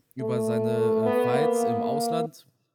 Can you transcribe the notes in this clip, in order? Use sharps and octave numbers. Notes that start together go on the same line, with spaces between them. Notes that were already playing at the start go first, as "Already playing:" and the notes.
A3
A3
B3
A#3